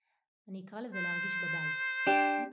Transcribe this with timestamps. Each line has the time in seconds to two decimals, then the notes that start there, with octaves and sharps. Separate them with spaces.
0.95 C5
2.07 D4 G4